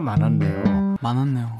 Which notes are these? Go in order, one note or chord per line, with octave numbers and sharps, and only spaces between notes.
D#3
G2
G3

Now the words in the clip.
많았네요. 많았네요.